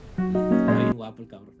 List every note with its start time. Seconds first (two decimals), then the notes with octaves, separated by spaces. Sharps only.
0.18 F#3 F#4
0.35 D#4 F#4
0.51 A#3 C#4
0.68 A#2 G#3